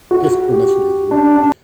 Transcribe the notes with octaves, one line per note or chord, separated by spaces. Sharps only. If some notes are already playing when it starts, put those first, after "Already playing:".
F#4
G4
D4
D4